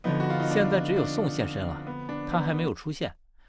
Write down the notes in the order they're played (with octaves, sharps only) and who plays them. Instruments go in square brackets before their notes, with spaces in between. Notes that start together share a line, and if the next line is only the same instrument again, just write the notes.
[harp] F2 D3 F3 [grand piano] B3 D#4
[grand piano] F#4
F4
D#4
D4
D4
B3
D4
B3